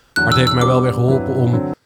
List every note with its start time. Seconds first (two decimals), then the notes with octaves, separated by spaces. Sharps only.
0.16 E2 D3 F#3 F#6
0.32 E6
0.47 E6
0.61 G3 B3 D4 G4 C5 D6
1.07 G2 F#3 C4 E4 B4
1.53 D3 F#3 C4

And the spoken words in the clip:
Maar het heeft mij wel weer geholpen om